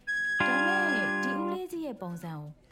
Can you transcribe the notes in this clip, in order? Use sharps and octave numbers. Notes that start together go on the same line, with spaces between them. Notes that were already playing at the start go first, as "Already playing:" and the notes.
G#6
G3 D4 F4